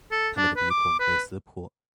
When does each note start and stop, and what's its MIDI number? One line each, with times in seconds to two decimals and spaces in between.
0.11 0.29 69
0.37 0.50 62
0.57 0.68 71
0.70 0.97 86
1.00 1.21 71